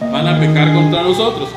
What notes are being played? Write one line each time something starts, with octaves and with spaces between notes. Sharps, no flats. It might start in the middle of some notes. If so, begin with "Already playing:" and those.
A#3 D#5
D#3
D#3
D4
D#3